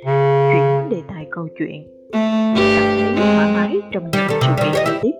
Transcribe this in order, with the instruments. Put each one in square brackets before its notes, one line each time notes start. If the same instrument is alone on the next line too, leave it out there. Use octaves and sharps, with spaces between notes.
[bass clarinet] C#3
[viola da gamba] A3
G2 G4
G#3 C4
[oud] G3
D#3 A4
C3 D#3
D#3 G3
G4 C#5 D#5
E4 G4